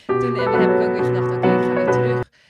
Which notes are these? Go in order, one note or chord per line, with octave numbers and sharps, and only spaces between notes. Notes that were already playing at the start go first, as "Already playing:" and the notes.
B2 G4
B4
A4
F#3 B3 F#4 B4
C#5
B2
F#3 B3 F#4 C#5
C#5
B2 B4